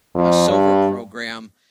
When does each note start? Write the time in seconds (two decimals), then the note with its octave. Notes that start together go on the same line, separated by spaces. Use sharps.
0.15 F2
0.49 G2